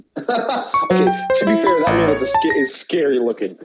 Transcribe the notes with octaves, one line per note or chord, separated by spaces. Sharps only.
C#6
F#3
G5
C5
E4
B5
A1
C#5
A5
A#6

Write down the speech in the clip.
okay, to be fair, that man is a sca- is scary looking.